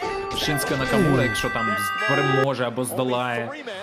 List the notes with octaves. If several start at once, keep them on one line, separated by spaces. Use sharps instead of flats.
G4 A4 D6
G6 B6
D6
G6 B6
D#6
G#6 B6 D7 F7
F#4
G4
G#4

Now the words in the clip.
Шинська Накамура, якщо там переможе або здолає,